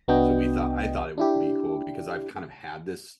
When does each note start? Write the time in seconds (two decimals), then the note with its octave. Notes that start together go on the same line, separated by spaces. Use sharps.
0.08 C2 B3 D4 F#4 D#5 G5
1.18 D4 E4 G4